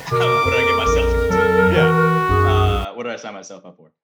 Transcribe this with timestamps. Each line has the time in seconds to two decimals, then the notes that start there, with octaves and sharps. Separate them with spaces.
0.11 B2 A#4 D6
0.45 F2 A#4
0.86 A#1 A#4
1.30 F#3 A4
1.76 E3 F#4
2.29 B1 F#2 G#4